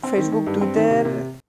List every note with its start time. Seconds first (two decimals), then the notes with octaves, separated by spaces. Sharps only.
0.03 C4
0.18 D#3
0.32 D#3
0.46 G2
0.61 C4
0.76 D#3
0.90 C3
1.05 C3